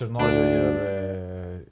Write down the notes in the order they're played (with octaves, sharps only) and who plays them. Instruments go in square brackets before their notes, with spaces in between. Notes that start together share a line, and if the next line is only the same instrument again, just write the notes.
[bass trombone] D2 [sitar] D4